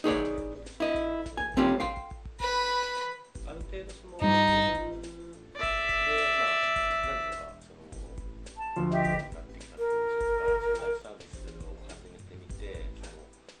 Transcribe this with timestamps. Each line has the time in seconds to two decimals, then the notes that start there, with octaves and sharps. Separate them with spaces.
0.04 D#4 G#4 C#5 D5
0.80 E4 D#5
1.37 G#5
1.57 A3 C4 C#4 F4 G4
1.80 F5 G5 C6
2.40 B4 B5
4.21 G2 G3 D#4
5.56 D5 E5
8.56 A5
8.76 D2 F3
8.91 G4 D#5 E5
9.78 A#4